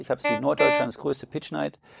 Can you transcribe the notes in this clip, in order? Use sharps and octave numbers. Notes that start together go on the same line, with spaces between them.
D4
D4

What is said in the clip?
Ich habe es die Norddeutschlands größte Pitch Night